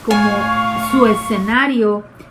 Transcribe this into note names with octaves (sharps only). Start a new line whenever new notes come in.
A2 F4 F5 G#5 C#6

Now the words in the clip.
como su escenario